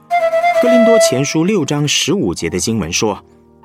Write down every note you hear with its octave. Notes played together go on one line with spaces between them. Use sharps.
F5
E5
E5
F5
E5
E5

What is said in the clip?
哥林多前书六章十五节的经文说